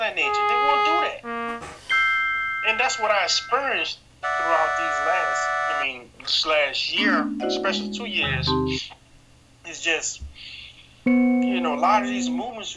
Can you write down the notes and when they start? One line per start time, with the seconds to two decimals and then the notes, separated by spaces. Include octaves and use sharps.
0.23 G#4
1.24 A#3
1.90 E6 G6 C7 G7
4.23 D5 E5 F#5
6.97 A3 B3 C#4 D4
7.40 E4 F#4 C5 D5 D#5 F#5
7.67 G#3
8.22 E2 C3 D#3
8.47 C4 D#4 G4 A5 C6
11.06 B3 C5 C#7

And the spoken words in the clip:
that nature. They won't do that. And that's what I experienced throughout these last, I mean, this last year, especially two years, is just, you know, a lot of these movements